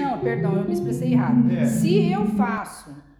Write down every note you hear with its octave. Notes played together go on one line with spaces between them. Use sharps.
C#3 F#4
E3 G4
G3 F#4
G3 F4
C#3
B3
E3
C#3 B3
C#3 A3
A#3
G3
C#3 A#3
E3 A3
G#3
E3 A3
G3 A3
G3 A3
G3 G#3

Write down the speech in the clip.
Não, perdão, eu me expressei errado. É. Se eu faço